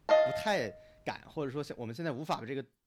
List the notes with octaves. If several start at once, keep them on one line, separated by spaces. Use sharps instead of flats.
D#5 F5 A5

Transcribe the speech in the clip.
不太敢，或者说像我们现在无法把这个